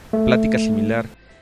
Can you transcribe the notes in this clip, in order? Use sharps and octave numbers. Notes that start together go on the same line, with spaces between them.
A3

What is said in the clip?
plática similar